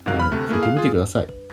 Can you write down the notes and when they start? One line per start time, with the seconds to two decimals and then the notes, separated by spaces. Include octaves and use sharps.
0.06 G#2 C3 F#3 A#4 F5 F#6
0.20 B5 F6
0.32 D2 C3 A3
0.49 A3 A#3 E4 G#4
0.63 F5
0.77 F4 G#4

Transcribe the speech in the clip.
あの聞いてみてください。